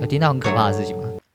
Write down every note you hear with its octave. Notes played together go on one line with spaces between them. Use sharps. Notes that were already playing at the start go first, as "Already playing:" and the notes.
Already playing: G2 D3 G3
G2 F#3 A3 C#5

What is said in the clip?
有听到很可怕的事情吗？”